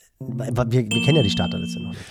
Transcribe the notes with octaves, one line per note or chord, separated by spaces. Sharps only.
C3
F3 A#3 E7 G7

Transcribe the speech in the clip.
wir, wir, kennen ja die Starterliste noch nicht.